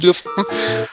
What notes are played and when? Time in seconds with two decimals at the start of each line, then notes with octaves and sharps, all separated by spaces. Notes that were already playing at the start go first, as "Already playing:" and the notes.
0.25 A#4 D6 E6
0.48 A3 D4 F4 E5 F5 G#5
0.66 A#2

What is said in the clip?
dürfen,